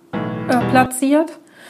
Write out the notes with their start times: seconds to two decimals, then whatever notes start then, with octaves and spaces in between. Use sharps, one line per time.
0.13 B1 A2 E3
0.61 E2 B2 G3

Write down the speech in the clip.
äh, platziert.